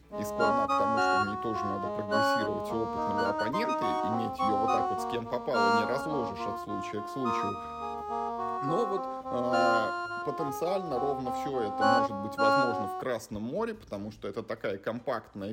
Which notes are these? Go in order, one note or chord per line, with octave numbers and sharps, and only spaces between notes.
G#3
C#4 F6
C#4 D#6
F#4 F6
F#4
F4
G#3
C#4 F#6
G#3
A#3
D#4
F#6
D#4 F6
F#6
D#4 C6
D#6
F#4 C#6
C4
C4 C#6
F#4 D#6
A#3
A#3
A#3 F6
C#4
A#3
F4
F4
F4
A#3 D#6
A#3
G#4
A#3
F#4
C4
C4
C4
F4 F6
F4
F4
G#4
F#4
C4
C4
C4
C#4 F#6
C#4
C#4 F6
F#4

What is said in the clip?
и склонна к тому, что в ней тоже надо прогрессировать и опытного оппонента, иметь ее вот так вот с кем попало, не разложишь от случая к случаю. Но вот э, потенциально ровно все это может быть возможно в Красном море, потому что это такая компактная